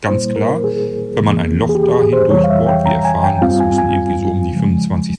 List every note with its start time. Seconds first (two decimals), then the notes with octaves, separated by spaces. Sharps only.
0.08 A#2 G3 A#3 E4 C5
0.36 A#4
0.64 G#4
1.20 E2 C3 E3 A#3
1.69 G#4
1.75 G4
1.94 G#4
2.13 C5
2.30 F2 C3 E3 G3 C#5
2.44 F5
2.50 E5
2.67 G5
2.86 A#5
3.05 G#5
3.24 G5
3.42 G2 G3 C4 F4 F5
3.60 G#5
3.78 G#5
4.52 C#3 F3 G#3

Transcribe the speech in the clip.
Ganz klar, wenn man ein Loch da hindurchbohrt, wir erfahren, das müssen irgendwie so um die 25